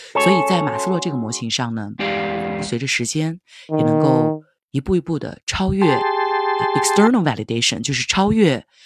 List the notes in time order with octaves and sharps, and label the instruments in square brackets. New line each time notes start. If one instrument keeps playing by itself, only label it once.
[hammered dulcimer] F#3 G#3 C#4 [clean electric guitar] A4 C#5
[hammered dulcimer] C6
[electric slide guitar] E2 G#3 G4 D5 F5
[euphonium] D#3
[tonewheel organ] G4 G#4 A5 C6